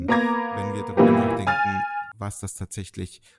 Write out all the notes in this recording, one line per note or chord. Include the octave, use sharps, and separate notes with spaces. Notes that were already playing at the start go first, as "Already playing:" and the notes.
A#3 B3 A#5 D6 G#6 A#6
A#2 E3 G3 A#3 B3 G4
G#5 F6 A6